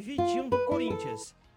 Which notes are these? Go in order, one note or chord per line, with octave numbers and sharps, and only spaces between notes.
F4
B4
E4
A4